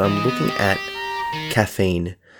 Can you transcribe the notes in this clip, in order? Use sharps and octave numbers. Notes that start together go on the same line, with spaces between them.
E3 D#5
B3
G4
A#5
D#3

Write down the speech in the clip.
I'm looking at caffeine